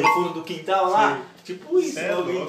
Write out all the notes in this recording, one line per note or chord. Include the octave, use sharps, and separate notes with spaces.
A5 A#5 C#6 C7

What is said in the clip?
No fundo do quintal lá. Tipo isso, É eu louco.